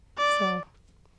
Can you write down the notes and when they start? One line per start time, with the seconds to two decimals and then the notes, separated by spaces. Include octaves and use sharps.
0.18 D5